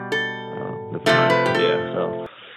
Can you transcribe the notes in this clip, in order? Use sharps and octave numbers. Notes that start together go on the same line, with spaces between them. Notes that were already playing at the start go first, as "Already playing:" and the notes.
Already playing: B2 G3
A4
C3 F3 A3 A4
B4
G4
A4